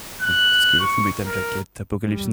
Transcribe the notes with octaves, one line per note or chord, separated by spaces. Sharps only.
F#6
C#6
A#4